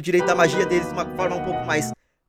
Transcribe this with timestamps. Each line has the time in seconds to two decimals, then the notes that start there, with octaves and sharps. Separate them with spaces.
0.19 F#3 G4 B4
0.36 B3
0.53 D#3 B4 D#5
0.70 D#2
0.85 F#3
1.02 B3
1.19 D#3 D#5 F#5
1.35 D#2
1.52 B2 D#5 F#5
1.69 A3